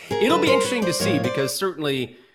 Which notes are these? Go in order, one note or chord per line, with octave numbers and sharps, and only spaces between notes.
G#4 A#4
G2 D3 F#3 A4 B4
A#4 C5
B4 C#5
C5 D5
A2 F3 A#3 C#5 D#5
C5 D5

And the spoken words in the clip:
It'll be interesting to see because certainly